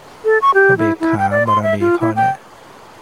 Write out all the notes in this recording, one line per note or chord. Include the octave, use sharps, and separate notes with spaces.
A4
C#6
G4
E4
E4
G5
D5
C6
E5
F4
E4
G5